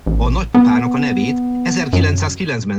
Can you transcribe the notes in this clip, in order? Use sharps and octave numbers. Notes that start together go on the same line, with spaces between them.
A1
B3
F#2